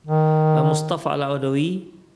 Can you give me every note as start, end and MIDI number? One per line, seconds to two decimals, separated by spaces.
0.07 0.99 51